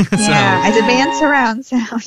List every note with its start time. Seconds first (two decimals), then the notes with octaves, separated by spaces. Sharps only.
0.17 C#4 G#4 G#5
0.45 A#5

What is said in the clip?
Yeah, so I demand surround sound.